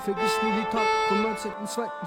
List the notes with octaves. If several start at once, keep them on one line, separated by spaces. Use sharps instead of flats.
A4
A4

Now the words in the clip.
Vergiss nie die Tat vom 19.02.